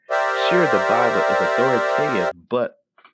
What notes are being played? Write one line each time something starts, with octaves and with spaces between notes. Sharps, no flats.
G4 A#4 C5 D5 E5